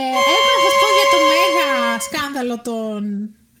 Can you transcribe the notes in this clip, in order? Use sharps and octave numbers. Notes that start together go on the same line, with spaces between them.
C#5 C6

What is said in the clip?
έχω να σας πω για το μέγα σκάνδαλο των,